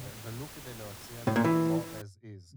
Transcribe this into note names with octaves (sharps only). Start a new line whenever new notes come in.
A2
A#2
E3